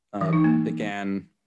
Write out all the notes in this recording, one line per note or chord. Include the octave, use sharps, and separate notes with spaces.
E3
D#4
A#3